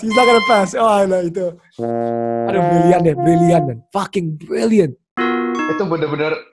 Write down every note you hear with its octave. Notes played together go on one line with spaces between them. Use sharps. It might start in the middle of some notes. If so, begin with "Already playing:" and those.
C6
A#2
F3
F4
B3 F4 F#4 A#4
D#4 C#6